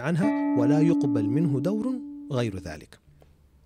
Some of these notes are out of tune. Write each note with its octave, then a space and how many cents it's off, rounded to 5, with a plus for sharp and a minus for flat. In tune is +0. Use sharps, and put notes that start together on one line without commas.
D4 -30 E5 -40